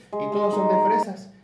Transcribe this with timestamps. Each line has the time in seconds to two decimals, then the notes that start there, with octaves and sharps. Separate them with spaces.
0.12 G#3
0.32 G#3
0.52 D#4
0.73 A#4